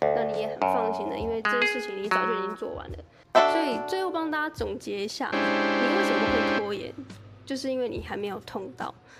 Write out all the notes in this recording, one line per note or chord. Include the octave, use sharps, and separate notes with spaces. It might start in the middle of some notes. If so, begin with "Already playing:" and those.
D2
F#2
G#3
G#4
F#3
D4 F#4 A4 E5 G5
G#3 C#4 D4 E4 G4 C5